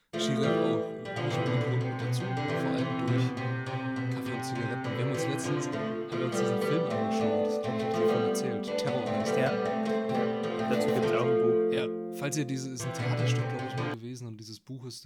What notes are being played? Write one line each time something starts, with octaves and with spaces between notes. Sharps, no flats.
F3 A3
E3 G3
G3
D3 F3
C3 E3
B2 D3
B2
C3
B2
C3
D3
C3 E3
C3 E3
B2
C3
C3
B2
C3
C3
B2 D3
C3 E3
D3 F3
F3 A3
F3 A3
G3 B3
G3 B3
A3 C4
B3 D4
A3 C4
A3 C4
F3 A3
G3 B3
B3 D4
B3 D4
A3 C4
A3
G3 B3
G3 B3
A3 C4
A3 C4
C4
G3 B3
F3 A3
A3 C4
B3 D4
A3 C4
F3 A3
C3 E3
B2 D3
B2 D3
C3
C3
D3 F3